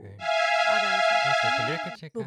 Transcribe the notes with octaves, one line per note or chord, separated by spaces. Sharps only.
E5 F5 G#5